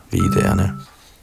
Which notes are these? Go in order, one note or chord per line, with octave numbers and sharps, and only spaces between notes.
C#3 G3 E6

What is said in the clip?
Vedaerne.